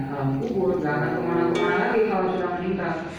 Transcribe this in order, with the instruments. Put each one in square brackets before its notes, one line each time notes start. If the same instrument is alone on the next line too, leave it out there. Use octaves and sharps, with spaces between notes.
[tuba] B2
[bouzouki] G#3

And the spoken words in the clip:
alam kubur gak akan ke mana-kemana lagi kalau sudah meninggal.